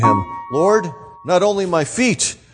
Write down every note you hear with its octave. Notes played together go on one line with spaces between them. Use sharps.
A#5 C#6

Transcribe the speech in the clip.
him, Lord, not only my feet,